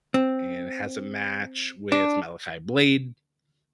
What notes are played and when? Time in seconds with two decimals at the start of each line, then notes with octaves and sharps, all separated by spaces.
0.14 C4
1.92 D4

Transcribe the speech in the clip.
and has a match with Malik Blade.